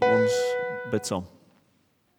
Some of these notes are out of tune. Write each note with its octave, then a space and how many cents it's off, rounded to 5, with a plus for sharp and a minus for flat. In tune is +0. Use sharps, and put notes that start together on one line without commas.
B4 +0 F#5 +0